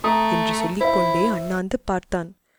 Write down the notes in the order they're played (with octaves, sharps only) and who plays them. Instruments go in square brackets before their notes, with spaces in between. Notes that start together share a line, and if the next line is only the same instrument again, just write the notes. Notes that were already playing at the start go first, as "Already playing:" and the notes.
[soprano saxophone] A3 [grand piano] A#5 D#6
[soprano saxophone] E4 [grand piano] C5 E5